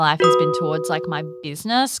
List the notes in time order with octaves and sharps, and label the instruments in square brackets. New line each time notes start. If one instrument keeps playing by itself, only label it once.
[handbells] F#4 B4 D#6